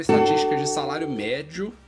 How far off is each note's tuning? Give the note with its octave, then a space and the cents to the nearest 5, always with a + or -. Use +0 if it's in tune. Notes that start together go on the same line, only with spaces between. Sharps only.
D4 +40 F#4 +45 A4 +20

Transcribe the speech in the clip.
em estatísticas de salário médio